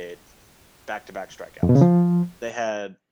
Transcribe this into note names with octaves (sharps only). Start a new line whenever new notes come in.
F2
B2
C#3
F3